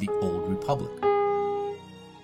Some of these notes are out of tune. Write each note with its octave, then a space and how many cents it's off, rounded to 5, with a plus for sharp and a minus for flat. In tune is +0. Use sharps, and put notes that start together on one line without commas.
G#4 +10
G#4 -40